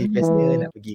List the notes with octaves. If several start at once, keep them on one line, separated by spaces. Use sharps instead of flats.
E3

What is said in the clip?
eh bestnya nak pergi